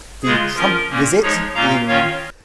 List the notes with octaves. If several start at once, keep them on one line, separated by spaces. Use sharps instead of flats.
C#3 G#3 F4 G#4
F3 C#4 F4 A#4
A#2 A#3 C#4
F3 G#3 D#4 G#4 C#5
A#2 A#3 C#4 F4 F5 A#5
D#3 C#4 F4 C#5 F5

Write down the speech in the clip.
the Trump visit in